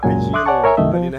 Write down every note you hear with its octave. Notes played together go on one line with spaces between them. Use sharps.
C#2 F#2 A#2 F#3 G#3 G#5
E5 C6 D6 D#6 F#6
C#5 D5 F#5 G#5 A5 C#6
A#4 C#5 E5 G#5 A#5
C2 F#2 D#3 A3 D#5 E5
F3